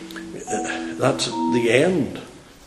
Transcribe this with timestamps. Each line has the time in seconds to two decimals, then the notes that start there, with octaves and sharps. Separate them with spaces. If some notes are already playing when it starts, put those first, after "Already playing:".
Already playing: F#3 A#3 E4
0.47 B3 E4 F#5
1.31 B3 E4 A#5